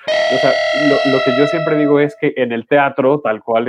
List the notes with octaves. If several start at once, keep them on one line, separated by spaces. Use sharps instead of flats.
D#5 E5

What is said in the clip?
O sea, lo, lo, que yo siempre digo es que en el teatro, tal cual